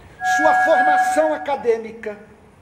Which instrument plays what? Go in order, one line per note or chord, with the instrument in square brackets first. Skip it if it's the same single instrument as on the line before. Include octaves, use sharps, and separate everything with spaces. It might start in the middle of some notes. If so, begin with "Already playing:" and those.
[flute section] F#5 F6 G#6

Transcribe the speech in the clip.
sua formação acadêmica,